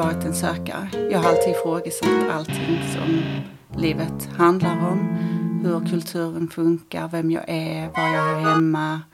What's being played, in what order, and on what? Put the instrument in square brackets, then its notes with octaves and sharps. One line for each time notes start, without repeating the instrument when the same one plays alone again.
[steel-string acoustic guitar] F2
[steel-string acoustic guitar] A#3 [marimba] G#4
[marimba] A#4 C5 C#5 [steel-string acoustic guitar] F5 A#5
[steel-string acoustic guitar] A3 E4 [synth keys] F#4 A#4
[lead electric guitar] C#3 G3
[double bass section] C#2
[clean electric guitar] E3 F3 A3 E4 B5
[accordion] D#2
F#5 B5 C6
A#4 C#5 D#5
A#3 G#4 D#6 F#6